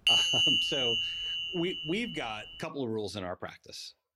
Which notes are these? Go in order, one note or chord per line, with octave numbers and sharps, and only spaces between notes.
F7 F#7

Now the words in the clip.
Um, so we we've got a couple of rules in our practice.